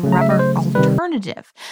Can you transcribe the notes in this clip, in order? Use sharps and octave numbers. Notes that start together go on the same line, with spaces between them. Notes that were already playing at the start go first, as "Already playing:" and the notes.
C#3 F#3 A3
A#5
E5
D#5
C5
C3 D#3 G3 B4